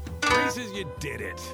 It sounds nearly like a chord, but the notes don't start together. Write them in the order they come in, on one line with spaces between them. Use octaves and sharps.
D4 A#3 B3 D#4